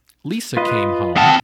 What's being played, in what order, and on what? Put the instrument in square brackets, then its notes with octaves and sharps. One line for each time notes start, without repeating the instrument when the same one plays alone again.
[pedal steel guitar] F4 B4 D#5
[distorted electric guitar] C4 A5 [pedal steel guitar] F#5 D#6